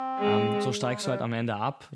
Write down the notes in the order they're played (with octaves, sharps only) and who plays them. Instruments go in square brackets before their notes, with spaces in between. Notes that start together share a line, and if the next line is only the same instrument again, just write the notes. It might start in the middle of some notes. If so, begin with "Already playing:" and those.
Already playing: [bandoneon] C4
[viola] G#3
[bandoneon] G#3
G3